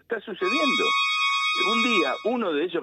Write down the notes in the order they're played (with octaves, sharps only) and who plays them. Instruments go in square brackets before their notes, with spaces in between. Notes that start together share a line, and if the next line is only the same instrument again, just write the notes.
[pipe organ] C#6 D#6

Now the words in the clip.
está sucediendo. Un día, uno de ellos